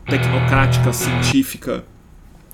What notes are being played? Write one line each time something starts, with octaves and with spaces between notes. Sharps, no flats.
E2 B2 F#4
E2 B2 F#4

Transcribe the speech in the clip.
tecnocrática científica